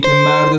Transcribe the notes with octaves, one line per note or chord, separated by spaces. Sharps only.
C5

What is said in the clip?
که مرد